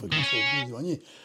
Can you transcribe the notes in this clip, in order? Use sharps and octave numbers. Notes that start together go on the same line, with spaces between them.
D#3
C#3
C#4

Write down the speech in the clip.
faudrait qu'on soit beaucoup éloigné.